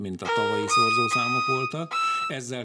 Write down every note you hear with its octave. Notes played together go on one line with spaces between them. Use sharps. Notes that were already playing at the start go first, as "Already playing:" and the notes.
A#4
D#6
D#6
E6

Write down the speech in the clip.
mint a tavalyi szorzószámok voltak. Ezzel